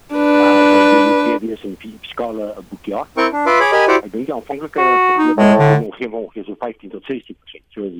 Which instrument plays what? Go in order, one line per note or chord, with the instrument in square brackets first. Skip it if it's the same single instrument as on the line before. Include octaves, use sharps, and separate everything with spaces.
[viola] D4 B4
[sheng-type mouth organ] C4 E4 A#4 G5 C#6
D4
F4 B4 E5 C6 D6
G#4 C#5 B5 D6
G4 A#4 D#5 G#5 B5
E4 F#4 G4 C5 D5 F#5
[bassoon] F#4
[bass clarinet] D#4
[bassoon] A2 [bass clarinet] G#3
[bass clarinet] D3